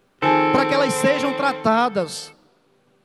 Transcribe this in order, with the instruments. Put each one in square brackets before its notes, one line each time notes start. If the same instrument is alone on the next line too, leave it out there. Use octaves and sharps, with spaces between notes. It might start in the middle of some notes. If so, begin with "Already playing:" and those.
[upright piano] D#3 F3 G#4 [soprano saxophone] C4 [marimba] D#4 G#5 A5 [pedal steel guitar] A4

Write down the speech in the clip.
para que elas sejam tratadas.